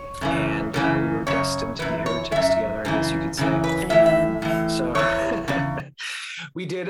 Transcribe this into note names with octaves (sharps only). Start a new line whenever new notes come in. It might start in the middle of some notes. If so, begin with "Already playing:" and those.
Already playing: C#5
F#2 C#3 E3
F#2 C#3 E3
F#2 C#3 C#5
F#2 E3 B4
C#5
F#2 E3 E5
F#2 C#3 E3
F#2 C#3 E3
B4
A2 E3 E5
E5
A2 E3
E2 C#3 E3 C#5
E2 C#3